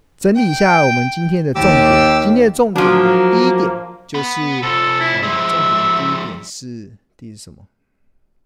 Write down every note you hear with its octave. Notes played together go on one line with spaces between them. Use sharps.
G5
D#2 G4 D6 E6
F3 F#3 A#3 D4
F#5 B5
C3 F4 A4
E4
F3 G#3 E5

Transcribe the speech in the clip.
整理一下我们今天的重点。今天的重点的第一点就是呃，重点的第一点是第一是什么？